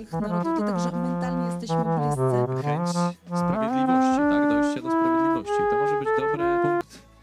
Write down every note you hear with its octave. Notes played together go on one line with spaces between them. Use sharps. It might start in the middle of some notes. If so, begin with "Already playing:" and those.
E3
G#3
F3
E4
G#3
F3
F3
E3
E3
D3
C3
B2
C3
D3
F3
F3
F3
A3
C4
C4
D4
E4
G#4
A4
A4
F4